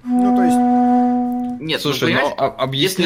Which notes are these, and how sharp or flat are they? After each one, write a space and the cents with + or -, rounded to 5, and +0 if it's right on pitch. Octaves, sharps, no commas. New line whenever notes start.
B3 -5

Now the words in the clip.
Ну, то есть, Нет, Слушай, ну, ну понимаешь, а- объясни.